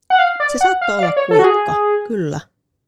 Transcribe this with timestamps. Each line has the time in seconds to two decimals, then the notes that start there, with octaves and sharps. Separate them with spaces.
0.10 F#5
0.19 F5
0.40 D5
0.61 F#5
0.81 F5
0.99 F5
1.03 D5
1.17 C#5
1.31 A4
1.39 F#4
1.44 G#4